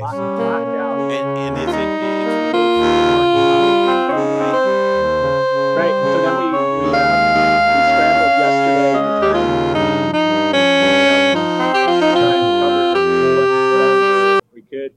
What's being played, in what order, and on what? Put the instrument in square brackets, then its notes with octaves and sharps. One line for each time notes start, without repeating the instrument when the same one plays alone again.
[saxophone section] G3 C#4
A#3
A#3
C#3
C#3
D#2
F4
G3 D#4
G3
A#3
A#3 F4
D#2
C#3
C#3
G3
C4
C#4
C#3 D#4
C4
C5
G3
D#2
C#3
C#3
G3
C#3
C4
C#3 C#5
D#2
F5
G#3
D#2
D#2
C#4
C#4
C#3
C#4
G#3 D#5
D#2 G4
F4
C#3
G2 D#4
F3
D#4
G2
F3 C#4
G2
G2
F3 D#4
C4
G4
F3 F4
D#4
C4 F4
G2
C4
F2 G4
C3
C3
G3
G3